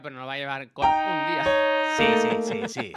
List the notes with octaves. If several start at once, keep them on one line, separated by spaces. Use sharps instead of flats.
D#4 G5 A#5
C#5
A3 A#3